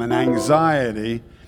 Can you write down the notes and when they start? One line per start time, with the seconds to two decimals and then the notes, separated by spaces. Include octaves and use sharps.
0.10 E4
0.19 F#4
0.27 B4
0.36 C5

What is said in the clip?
An anxiety